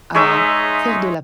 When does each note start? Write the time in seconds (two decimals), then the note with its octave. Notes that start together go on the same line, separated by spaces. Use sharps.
0.15 G#3 D#4 C#5 E5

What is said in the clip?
à faire de la